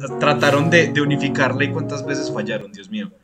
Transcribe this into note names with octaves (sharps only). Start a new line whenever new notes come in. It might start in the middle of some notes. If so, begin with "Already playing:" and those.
Already playing: C#3
A#3 F#4 A#4
A#2
A#3 C#4 G#4
C#3
F#3 A#3 C#4
A#2
F#3 C#4 G#4
G#3
D#4 F#4 A#4
C#3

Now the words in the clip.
trataron de, de unificarla y cuántas veces fallaron, Dios mío?